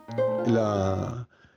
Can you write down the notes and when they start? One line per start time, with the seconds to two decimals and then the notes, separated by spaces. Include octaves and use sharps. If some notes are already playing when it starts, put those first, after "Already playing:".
Already playing: D#4
0.08 A#2
0.18 C5
0.28 A3
0.38 F4
0.46 D#4 F#4
0.65 D#3
0.76 F#4
0.84 F#3